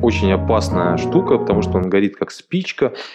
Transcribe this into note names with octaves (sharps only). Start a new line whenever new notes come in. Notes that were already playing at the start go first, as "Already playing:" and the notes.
Already playing: F2 D#3 G#3
D#4
C#4
A#2 F3 B3 D#4
F#4
F#4
A#4
G#4
G#4
F2 F3 G#3 F#4